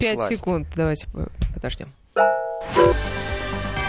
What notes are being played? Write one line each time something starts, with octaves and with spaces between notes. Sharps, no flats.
A#4 C5 E5 G#5 A#5
F4 G4 B4 C#5 D5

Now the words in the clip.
5 власть. секунд, давайте подождем.